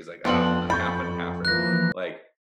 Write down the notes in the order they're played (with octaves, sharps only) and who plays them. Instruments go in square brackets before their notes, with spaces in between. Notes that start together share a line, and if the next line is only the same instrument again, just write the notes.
[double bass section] F2 [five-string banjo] F3 C4 D4 [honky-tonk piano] B3 F#7
[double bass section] F2 [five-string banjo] B5 [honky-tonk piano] C#6 G6 A6
[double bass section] E3 F3 A#3 [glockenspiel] F#6 A#6